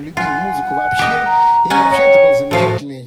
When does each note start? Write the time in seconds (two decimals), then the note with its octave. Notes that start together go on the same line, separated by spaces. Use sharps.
0.17 F4 F#5 G#5
0.99 G4 D#5
1.25 A#5
1.70 C#4 D#5 F#5 G#5
1.92 C#5 G5
2.51 A2 F3 F#4 F5 A5